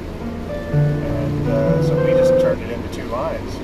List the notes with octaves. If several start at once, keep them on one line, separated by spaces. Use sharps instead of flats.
A#3
D5
D3
A#2
B3
E3
C5